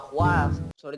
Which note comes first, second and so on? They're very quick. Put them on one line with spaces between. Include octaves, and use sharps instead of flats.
G2 D3 E3 E2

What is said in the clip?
jugadas, sobre